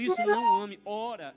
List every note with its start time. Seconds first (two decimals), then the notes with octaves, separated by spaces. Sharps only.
0.07 F#4
0.16 F5
0.25 G#4
0.35 A#5